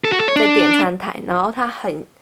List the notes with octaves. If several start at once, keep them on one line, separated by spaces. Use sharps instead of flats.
A4
F#4
A4
C#5
D4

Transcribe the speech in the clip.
在点餐台，然后他很